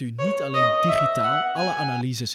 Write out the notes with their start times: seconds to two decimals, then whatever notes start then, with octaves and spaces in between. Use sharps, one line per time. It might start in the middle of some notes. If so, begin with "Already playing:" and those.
0.19 C#5
0.54 D#5
0.88 E5
1.24 F#5
1.57 G#5